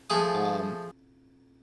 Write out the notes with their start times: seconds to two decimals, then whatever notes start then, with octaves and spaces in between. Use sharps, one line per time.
0.10 F3 A3 G#4 D#6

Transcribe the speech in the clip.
um,